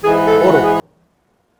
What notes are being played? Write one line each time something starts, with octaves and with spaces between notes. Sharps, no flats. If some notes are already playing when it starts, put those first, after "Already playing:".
G#2 E3 G#4
A4
F#4
G#4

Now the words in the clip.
oro